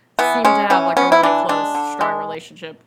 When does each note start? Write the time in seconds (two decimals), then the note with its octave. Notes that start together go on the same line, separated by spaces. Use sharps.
0.19 E3 B3
0.45 G#3 C#4
0.70 E3 C#4
0.97 B3 C#4
1.12 E4
1.23 E3 D4
1.49 G#3 D4
1.75 D3
2.01 G#3